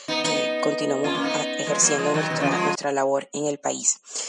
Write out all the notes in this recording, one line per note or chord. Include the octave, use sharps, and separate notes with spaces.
B3 D#4
B3 D#4
C#4 F4
A#3 C#4
B3 D#4
F3 G#3
F#3 A#3
F3 G#3
D#3 F#3
B2 D#3
C#3 F3
F3 G#3